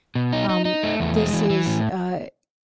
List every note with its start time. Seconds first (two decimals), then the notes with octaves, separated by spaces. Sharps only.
0.15 B2
0.33 D#4
0.49 D#4
0.65 D#4
0.83 A3
1.00 E2
1.16 G#3
1.33 E3
1.50 E3
1.66 A2